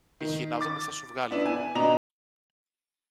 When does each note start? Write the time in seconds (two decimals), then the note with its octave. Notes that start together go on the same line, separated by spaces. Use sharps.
0.21 D#3
0.61 D6 A6
1.31 B3 D4 E4
1.46 G#5
1.75 B2 D4 D#5 A#5 F7